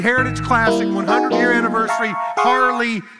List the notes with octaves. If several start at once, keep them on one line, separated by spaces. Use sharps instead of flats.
A1 D#3 E6
G3 A#3 E4
D#4 F#4 G#4 F#5 G#5
F#3 A#3 B3 D#4 F4 G#4
E5 F5 A5 A#5 C#6
G#4 F5 F#5 C6 C#6 D#6